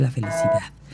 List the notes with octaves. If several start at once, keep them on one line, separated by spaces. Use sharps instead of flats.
E3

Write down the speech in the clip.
la felicidad.